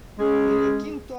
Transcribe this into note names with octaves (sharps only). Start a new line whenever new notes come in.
G#3 C#4 G#4